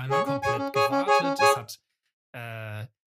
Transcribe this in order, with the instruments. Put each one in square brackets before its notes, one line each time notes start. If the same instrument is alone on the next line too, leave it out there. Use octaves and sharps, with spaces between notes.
[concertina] G#4 C#5
C#4
G#4 C#5 G#5
C#4
G#4 C#5 G#5
C#4
G#4 C#5 G#5
C#4
G#4 C#5 G#5